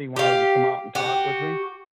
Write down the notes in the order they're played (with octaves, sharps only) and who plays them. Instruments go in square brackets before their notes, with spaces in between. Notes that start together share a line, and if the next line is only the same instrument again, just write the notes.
[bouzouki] G4 F5
F#4 G4